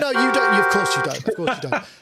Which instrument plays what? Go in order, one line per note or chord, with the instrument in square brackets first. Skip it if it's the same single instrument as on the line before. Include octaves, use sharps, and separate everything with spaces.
[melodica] F#4 G4 A#4 C5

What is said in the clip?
No, no, you don't. You, of course you don't. Of course you don't.